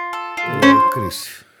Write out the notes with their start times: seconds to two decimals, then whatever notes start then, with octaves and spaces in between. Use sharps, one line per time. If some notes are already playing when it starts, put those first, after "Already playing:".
Already playing: F4
0.13 A4
0.37 F4
0.62 C#4 C5